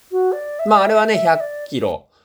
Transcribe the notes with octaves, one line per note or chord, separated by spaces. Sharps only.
F#4
D5
E5
D5
E5
E5
D5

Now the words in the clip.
まあ、あれはね、100キロ、